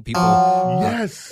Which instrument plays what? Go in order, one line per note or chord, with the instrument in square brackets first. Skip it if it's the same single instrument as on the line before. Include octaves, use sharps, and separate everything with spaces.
[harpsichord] F3 [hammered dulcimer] F#3